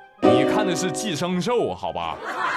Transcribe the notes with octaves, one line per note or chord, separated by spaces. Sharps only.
C4 D#4 F#4 D5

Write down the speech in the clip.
你看的是《寄生兽》好吧？